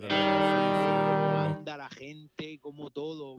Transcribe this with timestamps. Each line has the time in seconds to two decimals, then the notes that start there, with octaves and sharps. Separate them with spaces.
0.11 D#3 G3